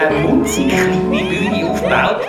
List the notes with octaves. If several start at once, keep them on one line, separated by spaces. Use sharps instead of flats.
D2 G#4
D2
D2
F#3
F#3 F#4
D2
D3
F#3
F#2 G#4
F#5
F#2 E5
D2 F#5
F#3 E5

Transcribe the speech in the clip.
eine munzig kleine Bühne aufgebaut